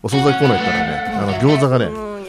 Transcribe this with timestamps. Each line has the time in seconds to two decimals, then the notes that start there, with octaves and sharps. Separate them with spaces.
0.14 F#4 F#5
0.28 C#4
0.43 B3
0.52 F#3
0.58 A3
1.29 F#3 E5
1.49 A3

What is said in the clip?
お惣菜コーナー行ったらね、あの餃子がね、うん